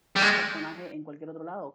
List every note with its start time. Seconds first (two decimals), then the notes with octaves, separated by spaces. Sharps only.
0.16 G3
0.22 G#3